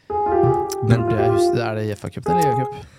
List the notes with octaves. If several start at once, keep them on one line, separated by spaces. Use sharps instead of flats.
G#4
F4
G4
G#4
G4
F4
F4
G4
F4
G#4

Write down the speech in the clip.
Men- Burde jeg huske Er det FA-cupen eller ligacup?